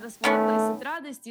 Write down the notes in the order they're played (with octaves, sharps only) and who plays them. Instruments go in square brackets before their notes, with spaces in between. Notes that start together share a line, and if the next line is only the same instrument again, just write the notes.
[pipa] D#3 B3 C#4 [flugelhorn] A3